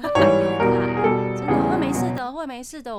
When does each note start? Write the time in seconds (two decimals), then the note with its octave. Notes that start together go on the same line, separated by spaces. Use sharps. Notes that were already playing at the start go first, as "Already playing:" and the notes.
0.04 D5
0.15 G#2 E3 G3 C#5
0.60 E2 B2 G3 A#4
0.97 G#4
1.04 B2 G3 A4
1.48 E2 C#3 E3 G3 G#4
1.95 B2 F#3